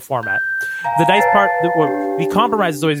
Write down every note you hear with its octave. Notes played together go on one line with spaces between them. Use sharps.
G6
F5 G#5 A#5
B4 C#5 F5 A5 A6 C7
D4 G4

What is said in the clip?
format. The nice part, the, the compromise has always